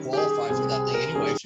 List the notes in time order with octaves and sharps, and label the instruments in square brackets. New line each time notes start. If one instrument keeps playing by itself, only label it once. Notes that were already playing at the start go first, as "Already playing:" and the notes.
Already playing: [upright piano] D#3 G3 C#4
[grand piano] G4
G#4
[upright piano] C2 C3 G3 C4 [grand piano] G#4
[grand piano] G#4
A#4
[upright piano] D#3 G3 C#4 [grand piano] G#4